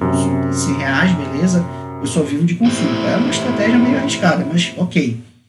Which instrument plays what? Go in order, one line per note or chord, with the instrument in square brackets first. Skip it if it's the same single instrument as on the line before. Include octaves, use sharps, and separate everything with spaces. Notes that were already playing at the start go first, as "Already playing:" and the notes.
[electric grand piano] F#2 C3
[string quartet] A2 C3 E4 [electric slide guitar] E3 C4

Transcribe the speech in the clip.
Consulta, 100 reais, beleza, eu só vivo de consulta. É uma estratégia meio arriscada, mas ok.